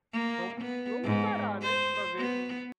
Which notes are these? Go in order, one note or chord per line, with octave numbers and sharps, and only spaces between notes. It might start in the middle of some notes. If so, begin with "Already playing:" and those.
A#3
B3
G#2
C5
B3